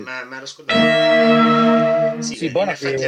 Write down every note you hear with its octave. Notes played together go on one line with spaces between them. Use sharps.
D#3 A#3 E5